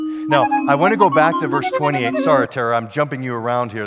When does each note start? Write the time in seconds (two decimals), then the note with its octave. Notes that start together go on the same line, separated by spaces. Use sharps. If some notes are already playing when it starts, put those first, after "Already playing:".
Already playing: D#4
0.31 A#5
0.41 G#5
0.44 C#4
0.51 G#5
0.58 C4
0.72 C#4
0.84 F#5
0.99 A#5
1.12 D#4 C#6
1.21 C6
1.32 F4 C6
1.52 F#4 A#5
1.63 F#5
1.72 C5
1.82 A#5
1.92 C4 F#5
2.03 F5
2.13 C#4 D#5
2.19 C5
2.23 C#5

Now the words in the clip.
Now, I want to go back to verse 28. Sorry, Tara, I'm jumping you around here.